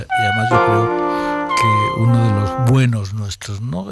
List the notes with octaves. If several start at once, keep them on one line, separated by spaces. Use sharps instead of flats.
F#5
F3 F4 A#4 D6
D4
C6
C4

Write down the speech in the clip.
y además yo creo que uno de los buenos nuestros, ¿no?